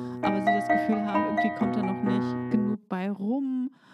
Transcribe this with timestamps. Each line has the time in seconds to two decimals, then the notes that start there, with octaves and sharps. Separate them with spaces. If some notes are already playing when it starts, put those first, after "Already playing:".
Already playing: B2
0.23 D#4 G#5
0.47 F5
0.69 D#4 F5
0.92 G5
1.09 G#5
1.14 D#4 B5
1.37 F5
1.61 B2 G5
1.83 G#5
2.06 B2
2.51 B2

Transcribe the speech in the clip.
aber sie das Gefühl haben, irgendwie kommt da noch nicht genug bei rum